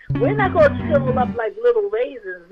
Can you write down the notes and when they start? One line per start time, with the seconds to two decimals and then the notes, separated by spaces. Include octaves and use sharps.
0.10 C#3
0.15 C#4
0.27 C#3
0.39 C4
0.44 F#2
0.57 C4
0.61 F#2 B3
0.79 F#2
0.84 A#3
0.96 C#3
1.07 A3
1.13 F#2
1.20 G3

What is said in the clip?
We're not going to shrivel up like little raisins.